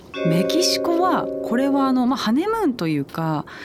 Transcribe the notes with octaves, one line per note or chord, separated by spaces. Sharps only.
C#4 F#4 G4 C5 C#5 D#5